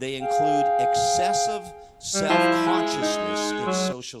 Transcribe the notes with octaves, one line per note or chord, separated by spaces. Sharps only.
G#4 F5 G5
G3
F3 E4
G#3
D#4
F#3